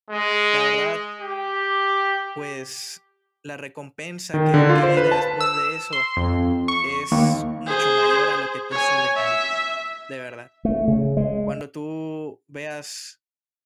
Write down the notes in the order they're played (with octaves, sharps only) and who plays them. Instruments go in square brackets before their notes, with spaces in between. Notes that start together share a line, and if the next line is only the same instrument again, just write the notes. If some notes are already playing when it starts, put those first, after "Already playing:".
[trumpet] G#3
G4
[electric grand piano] D#3
D3
F4
C5
B4
A5
[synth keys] E6
C6
F2
C#6
D#2
[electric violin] G#4 C5
C#5 G#5
E5
[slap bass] A3
C#3
G#3